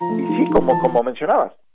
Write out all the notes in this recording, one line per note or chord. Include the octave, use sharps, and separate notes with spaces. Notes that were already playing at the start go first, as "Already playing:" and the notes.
Already playing: F3 A#5
A3
F3
F3
E3 A5